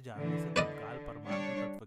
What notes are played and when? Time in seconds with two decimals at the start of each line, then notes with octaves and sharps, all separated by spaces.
0.17 D3 E3
0.56 D3 B4 D5 D#5
1.26 G3 D4 C#5